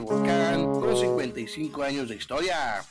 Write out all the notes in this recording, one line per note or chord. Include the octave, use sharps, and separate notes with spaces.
C#3 G#3
C#3
B2